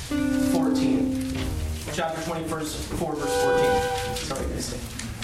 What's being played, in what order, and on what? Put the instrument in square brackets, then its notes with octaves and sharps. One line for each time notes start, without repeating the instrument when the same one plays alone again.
[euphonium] C4 [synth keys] D4
[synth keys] D#2
[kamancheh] B4 G5